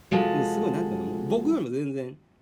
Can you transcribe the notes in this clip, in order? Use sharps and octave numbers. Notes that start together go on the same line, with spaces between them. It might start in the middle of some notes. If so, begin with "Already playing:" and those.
C3 F3 G#3 F#4 A4